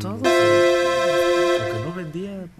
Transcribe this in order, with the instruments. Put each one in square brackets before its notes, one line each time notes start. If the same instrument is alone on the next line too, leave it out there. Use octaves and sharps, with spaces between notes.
[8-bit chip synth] F4 C5 E5